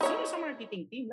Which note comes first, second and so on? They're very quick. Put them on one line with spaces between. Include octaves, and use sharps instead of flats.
D#4 C#5 E4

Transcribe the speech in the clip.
Sino sa marketing team?